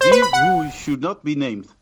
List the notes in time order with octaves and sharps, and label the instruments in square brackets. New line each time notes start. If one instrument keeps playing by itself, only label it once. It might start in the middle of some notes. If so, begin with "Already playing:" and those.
[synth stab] C5
B4
B5
F#5